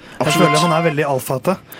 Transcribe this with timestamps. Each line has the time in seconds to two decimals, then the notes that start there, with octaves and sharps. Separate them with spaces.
0.24 F5 C6